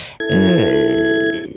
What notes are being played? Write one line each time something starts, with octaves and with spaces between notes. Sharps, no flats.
E4 A4 G#6